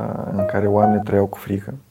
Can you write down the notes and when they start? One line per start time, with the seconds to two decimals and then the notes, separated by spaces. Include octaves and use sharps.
0.39 D#5
0.83 F#5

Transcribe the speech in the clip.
în care oamenii trăiau cu frică